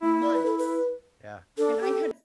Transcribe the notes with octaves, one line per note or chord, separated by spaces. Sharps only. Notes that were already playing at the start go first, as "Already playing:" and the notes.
Already playing: E4
D5
B4
A4
B4
D4 A4
G4